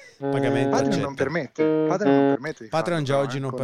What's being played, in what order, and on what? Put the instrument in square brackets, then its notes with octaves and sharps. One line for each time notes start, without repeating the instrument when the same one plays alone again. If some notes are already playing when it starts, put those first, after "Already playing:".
[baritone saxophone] C#3
D#3
C#3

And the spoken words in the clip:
pagamento Patreon accetta. non permette. Patreon non permette Patreon farlo, già oggi non ancora.